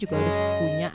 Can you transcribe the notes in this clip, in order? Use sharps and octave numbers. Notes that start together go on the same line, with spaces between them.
F#2 C#3 G#3 D#5